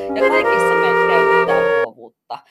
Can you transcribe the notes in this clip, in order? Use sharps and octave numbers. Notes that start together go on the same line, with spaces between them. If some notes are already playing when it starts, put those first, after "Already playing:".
Already playing: G2
C#4
G#4 C5
F3
G#4 C5
G2 G4 A#4
F3
F2
F3
F2
C3
F3
G#2 A#4 C#5